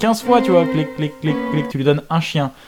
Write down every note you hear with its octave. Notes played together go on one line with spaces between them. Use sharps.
C4 A#4 C5
A#3 B3 C#4 B4